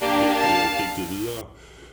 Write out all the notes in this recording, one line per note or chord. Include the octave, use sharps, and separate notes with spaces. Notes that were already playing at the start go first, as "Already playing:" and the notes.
Already playing: A#3 D4 G4
F5 A5